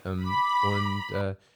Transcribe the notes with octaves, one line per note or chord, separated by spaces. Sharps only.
B5 D6